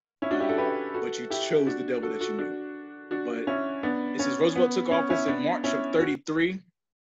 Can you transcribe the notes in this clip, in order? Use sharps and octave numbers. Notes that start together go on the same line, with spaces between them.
C#4 E4
D4 F#4
E4 G4
F#4 A4
G4 B4
F#4 A4
E4 G4
D4 F#4
F#4 A4
F#4 A4
D4 F#4
D4 F#4
C#4 E4
B3 D4
C#4
B3
C#4
C#4 E4
B3 D4
C#4 E4
F#4